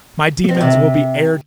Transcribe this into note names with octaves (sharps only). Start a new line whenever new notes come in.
C4
B2
C3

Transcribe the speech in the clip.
My demons will be aired